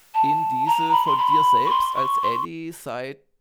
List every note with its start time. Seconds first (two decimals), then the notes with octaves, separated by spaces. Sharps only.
0.14 A5
0.66 A#5
0.92 B5
1.06 C6
1.18 B5
1.66 C#6
1.70 C6
1.96 C#6
2.22 C6